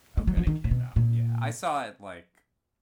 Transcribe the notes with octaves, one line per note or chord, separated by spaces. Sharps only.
G#3
F#3
F3
D#3
A#2
B2
A#2